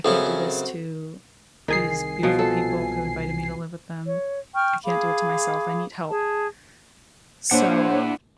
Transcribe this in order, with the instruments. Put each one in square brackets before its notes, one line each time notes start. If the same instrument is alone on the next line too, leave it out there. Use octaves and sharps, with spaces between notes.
[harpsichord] F#2 C#3 C#4 [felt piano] C4 F#4 C5 [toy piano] A4
[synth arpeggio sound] C2 G#5 C7 [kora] D#3 G#4
[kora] B2 F3
A4
[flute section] C#5
G5 C#6 F6
G#4 F5 B5 D6
G#4 A5
[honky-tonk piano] A#2 [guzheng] D4 [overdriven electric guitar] E4 F#5 [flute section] C5 C#5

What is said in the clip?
can't do this to these beautiful people who invited me to live with them I can't do it to myself. I need help. So